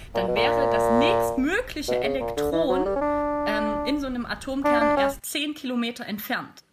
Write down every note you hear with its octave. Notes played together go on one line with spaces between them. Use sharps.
A#2
B2
A#2
B2
C#3
A#2
D3
E3
F#3
G3
C#4
D4
D4
D4
C#4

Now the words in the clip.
dann wäre das nächstmögliche Elektron ähm, in so einem Atomkern erst 10 Kilometer entfernt.